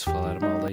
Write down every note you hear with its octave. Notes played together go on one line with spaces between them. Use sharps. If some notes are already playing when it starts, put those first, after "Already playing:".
E2 G4
E3
G#3 D#4